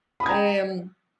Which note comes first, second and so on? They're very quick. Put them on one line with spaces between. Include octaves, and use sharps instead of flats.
B5 D#6 G#6 A#5 G5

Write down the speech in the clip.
Em,